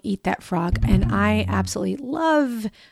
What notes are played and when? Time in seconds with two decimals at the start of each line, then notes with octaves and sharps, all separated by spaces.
0.72 A2
0.82 A#2
0.93 B2
1.03 A#2
1.13 F#2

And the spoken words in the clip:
Eat That Frog. And I absolutely love